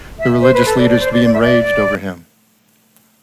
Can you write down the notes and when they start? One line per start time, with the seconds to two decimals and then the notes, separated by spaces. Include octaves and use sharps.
0.19 E5
0.42 C5
0.54 B4
0.66 A4
0.77 D5
0.89 D5
1.01 C5
1.12 D5
1.24 D5
1.32 E5
1.40 D5